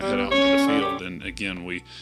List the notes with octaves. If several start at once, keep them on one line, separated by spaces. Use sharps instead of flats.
G3 B3
C#4 C#5
D3
G4